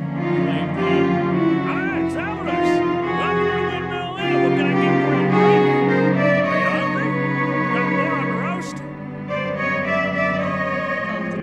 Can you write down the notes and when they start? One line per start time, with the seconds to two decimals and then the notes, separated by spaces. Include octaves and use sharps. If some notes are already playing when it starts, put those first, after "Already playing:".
Already playing: F#2 D3 F3 A#3 C#4
0.19 D#4 F4
0.76 F4 G4
1.33 E4 F#4
1.90 F2 C3 E3 E4 F#4
2.46 D#4 F4
3.03 F#4 G#4
4.17 C#3 F#3 B3 D#4 F4 G4
4.74 F4 G4
5.31 F#4 G#4
5.88 A#4 C5
6.16 D5 E5
6.44 C#3 F#3 B3 D#4 C#5 D#5
7.01 B4 C#5
8.72 F#2 D3 G3 B3
9.29 C5 D5
9.57 C#5 D#5
9.85 D5 E5
10.14 D5 E5
10.42 C#5 D#5
11.00 A2 F3 G#3 C4